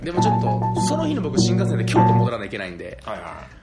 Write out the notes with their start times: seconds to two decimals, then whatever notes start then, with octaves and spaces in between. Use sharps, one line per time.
0.17 A#2 F#3 A5
0.26 G#5
0.32 A5
0.46 G#5
0.62 A5
0.76 A#2 F#3 A5
1.36 A#2 F#3
1.96 A#2 F#3 A5